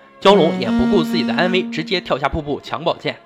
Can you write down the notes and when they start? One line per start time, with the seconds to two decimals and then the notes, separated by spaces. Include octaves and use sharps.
0.23 F#3
0.66 A#3
1.09 A#3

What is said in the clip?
蛟龙也不顾自己的安危，直接跳下瀑布抢宝剑。